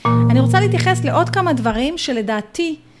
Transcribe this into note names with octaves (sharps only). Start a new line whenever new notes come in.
A#2 E3 A#3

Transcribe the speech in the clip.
אני רוצה להתייחס לעוד כמה דברים שלדעתי